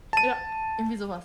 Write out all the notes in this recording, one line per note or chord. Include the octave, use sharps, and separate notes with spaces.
A5 D#7